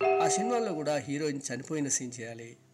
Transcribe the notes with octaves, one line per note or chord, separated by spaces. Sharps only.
G4 E5 F#5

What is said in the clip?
ఆ సినిమాల్లో కూడా హీరోయిన్ చనిపోయిన సీన్ చేయాలి